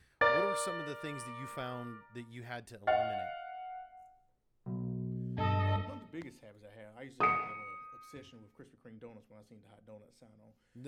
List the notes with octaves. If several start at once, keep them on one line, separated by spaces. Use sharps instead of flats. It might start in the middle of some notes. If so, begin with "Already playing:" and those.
A#4 D5 A6
D#5 F5 F#5
B1
G2 A4 D#5
D#6 C#7